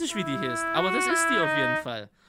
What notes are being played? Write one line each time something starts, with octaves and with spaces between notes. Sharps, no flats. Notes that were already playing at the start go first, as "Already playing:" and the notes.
E4
F#4
E4
D#4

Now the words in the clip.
nicht, wie die heißt, aber das ist die auf jeden Fall.